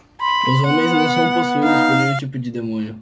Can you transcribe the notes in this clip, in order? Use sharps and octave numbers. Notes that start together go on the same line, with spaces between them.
B5 C6
B3 F#5
D#4 F5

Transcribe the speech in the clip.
Os homens não são possuídos por nenhum tipo de demônio.